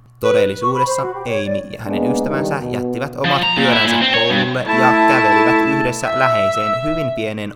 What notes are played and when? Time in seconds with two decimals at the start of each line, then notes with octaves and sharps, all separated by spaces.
0.24 B4
0.62 C#6
0.73 B5
0.86 C5
1.01 F#4
1.14 G4
1.29 C#5
1.46 D5
1.88 G#2 G#3 A#3 B3 D4
2.26 G2 D3 D#3
2.60 B2
3.25 F3
3.43 A#5
3.57 A#2
3.72 E4
3.85 A#2
4.02 C4
4.14 C#5
4.30 G2
4.66 A3 E4 A5
6.04 E5